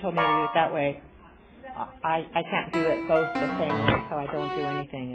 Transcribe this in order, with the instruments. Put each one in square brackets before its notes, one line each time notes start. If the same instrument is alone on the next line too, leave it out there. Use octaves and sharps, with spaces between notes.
[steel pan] D5 F5 G#5 A#5 B5 C#6
[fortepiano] E4
F5
C4
F#2
A2
[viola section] F#4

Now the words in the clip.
told me to do it that way, I I can't do it both the same way, so I don't do anything.